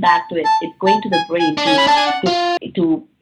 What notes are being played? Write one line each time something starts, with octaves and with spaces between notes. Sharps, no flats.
A5
A5
A5
G#5
G#5
D4
C#4 G#5
B5
D4 A5
G#5
F#5
F4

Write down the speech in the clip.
back to it it's going to the brain to to to